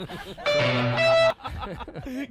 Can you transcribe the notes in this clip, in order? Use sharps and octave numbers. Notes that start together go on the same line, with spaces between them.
D5
B2
E5